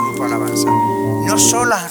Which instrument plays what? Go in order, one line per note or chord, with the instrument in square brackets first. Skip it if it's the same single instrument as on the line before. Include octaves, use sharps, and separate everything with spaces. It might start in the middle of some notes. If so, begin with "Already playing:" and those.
Already playing: [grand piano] A#2 C6
G3 D4
A#2
G3 D4
A2 A#5
G3 D4
A2
G3 D4
A#2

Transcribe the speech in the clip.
grupo de alabanza no son las